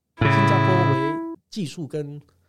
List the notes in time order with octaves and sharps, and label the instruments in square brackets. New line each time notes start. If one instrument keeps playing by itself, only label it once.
[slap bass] A2 C#3 [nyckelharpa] E4